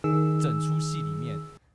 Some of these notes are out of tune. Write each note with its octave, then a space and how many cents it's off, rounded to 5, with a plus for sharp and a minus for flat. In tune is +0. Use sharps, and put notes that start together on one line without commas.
D#3 +0 G#4 +0 E6 +0